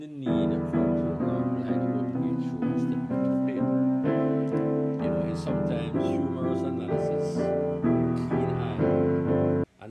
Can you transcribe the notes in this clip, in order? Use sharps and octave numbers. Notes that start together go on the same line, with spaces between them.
E2 D3 G3 B3 E4
E2 D3 G3 B3 E4
B2 G3 C4 F4
B2 G3 C4 F4
C3 E3 B3
C3 E3 B3
C3 G3 C4
C3 G3 C4
D3 A3 C4 E4
D3 A3 C4 E4
E2 D3 G3 D4
E2 D3 G3 D4
G2 F3 C4 E4 G4
G2 F3 C4 E4 G4
F2 D3 A3 D4 G4
F2 D3 A3 D4 G4
E2 B2 B3 E4 G4
E2 B2 B3 E4 G4
G2 D3 F3 A3 C4
G2 D3 F3 A3 C4